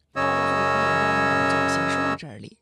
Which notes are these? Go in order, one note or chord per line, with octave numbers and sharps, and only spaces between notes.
F#2 C#3 C#4 C#5 D#5 E6